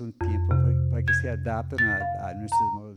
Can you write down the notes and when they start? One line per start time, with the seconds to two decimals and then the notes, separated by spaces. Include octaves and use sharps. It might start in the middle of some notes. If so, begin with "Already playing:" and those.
0.21 F2
0.51 C3
1.08 G#6
1.78 A6
2.01 F5
2.52 A#5